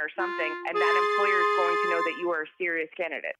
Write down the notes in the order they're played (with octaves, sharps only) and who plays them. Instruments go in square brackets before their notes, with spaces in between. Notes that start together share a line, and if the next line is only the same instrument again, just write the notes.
[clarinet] F4
[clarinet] G#4 [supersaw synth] C6 A6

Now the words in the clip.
or something. And that employer is going to know that you are a serious candidate.